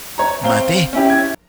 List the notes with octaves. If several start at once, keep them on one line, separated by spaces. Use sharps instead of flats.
C#5 A#5
C4 F5 G7
C#4 E4 G4
G#6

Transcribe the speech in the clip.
maté